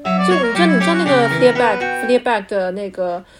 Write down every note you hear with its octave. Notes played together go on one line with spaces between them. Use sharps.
F#3 E5
D5
A#3 C#5
A#4
F#3 G4
E4
C#4 G4
F#4
C#3 G4
A#4
E3
A#4
B3 B4
F#4 G5